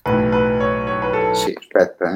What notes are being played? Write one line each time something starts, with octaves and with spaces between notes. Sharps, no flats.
B1 A2 E3 B4
B4
C#5
C#5
B4
A4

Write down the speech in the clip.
Sì, aspetta.